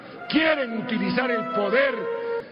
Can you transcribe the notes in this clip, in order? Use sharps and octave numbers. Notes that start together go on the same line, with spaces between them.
F5
B3
E5
C5
A#4